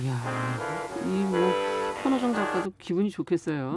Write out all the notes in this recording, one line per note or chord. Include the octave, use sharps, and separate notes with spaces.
D2 G#2 G#3 C4
D3 E3 F4 A#4 B4
F#2 C#3 F#3
G2 A4 B4
A#1 E2 G2 B2
D#3 F#3 D4 F4 G4 G#4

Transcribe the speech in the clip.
이야, 이 뭐 현호정 작가도 기분이 좋겠어요.